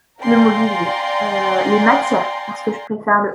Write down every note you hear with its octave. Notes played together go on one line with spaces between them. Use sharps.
D5 F5 G5 G#5 A#5 C6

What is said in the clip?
le mobilier, les matières, parce que je préfère.